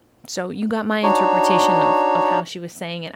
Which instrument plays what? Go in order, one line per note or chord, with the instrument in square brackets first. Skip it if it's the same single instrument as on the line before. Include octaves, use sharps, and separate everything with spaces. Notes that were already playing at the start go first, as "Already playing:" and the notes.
[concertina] D4 D#4 F#4 C#5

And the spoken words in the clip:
So you got my interpretation of, of how she was saying it.